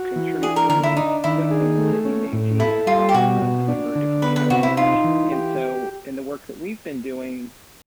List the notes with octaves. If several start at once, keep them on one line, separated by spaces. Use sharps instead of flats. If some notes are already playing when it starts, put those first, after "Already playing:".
Already playing: F#4
E3
D4 G#4
A#4
D3 A#4
E4
D4 D#4
D#3 E4
G#4
A3
C#4
A2
E4 A4
G3 F4
G4
B2 F#4
B2
D4
D3
B3 B4
B4
C3 F#4
E4
D#4 F4
E3
G4